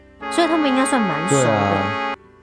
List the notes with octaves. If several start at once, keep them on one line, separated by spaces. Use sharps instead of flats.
A3 C#4 G#4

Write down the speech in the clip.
所以他们应该算蛮熟的。